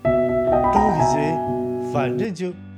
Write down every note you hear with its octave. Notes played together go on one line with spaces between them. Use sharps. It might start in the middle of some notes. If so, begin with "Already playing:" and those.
B2 E5
E5
E5
B2 D#5 G5
B5
G5 A#5
G5
B2 E5 G#5
B2
B2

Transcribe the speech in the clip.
都已经，反正就